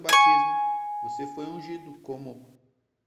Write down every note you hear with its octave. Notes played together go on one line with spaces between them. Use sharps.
G#5 C#6